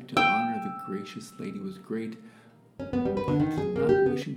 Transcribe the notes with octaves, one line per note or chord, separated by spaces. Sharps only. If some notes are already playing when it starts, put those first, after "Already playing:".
G5 E6
C#4
B3
G3
B4
D3
D#3
G#4
A#3
G4
B3